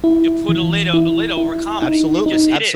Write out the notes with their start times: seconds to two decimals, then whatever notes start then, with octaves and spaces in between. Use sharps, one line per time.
0.04 E4
0.49 E3
0.94 E4
1.37 E4
1.82 D#4
2.26 D#4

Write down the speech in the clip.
to put a lid, a lid over comedy. It Absolutely, just- it is.